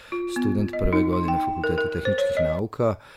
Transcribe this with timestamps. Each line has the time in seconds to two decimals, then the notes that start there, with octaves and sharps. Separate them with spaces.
0.12 F4
0.36 B3
0.73 D#5
0.93 D#4
1.13 C6
1.28 G5
1.64 A#4
1.78 A#4
2.05 C5
2.18 C#5
2.37 D#5